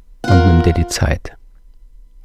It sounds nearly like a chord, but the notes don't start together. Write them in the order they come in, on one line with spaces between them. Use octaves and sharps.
F#5 F4 A#4